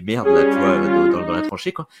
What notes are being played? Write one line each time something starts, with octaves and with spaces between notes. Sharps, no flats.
G3 C#4 G#4
F4
F4
D#4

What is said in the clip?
merdes là tu vois dans, dans, dans la tranchée quoi.